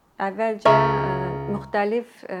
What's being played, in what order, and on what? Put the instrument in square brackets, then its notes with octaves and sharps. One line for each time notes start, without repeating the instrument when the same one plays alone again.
[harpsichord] C#2 [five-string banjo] E5 [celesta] A#5 C#6 F6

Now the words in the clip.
Əvvəlcə müxtəlif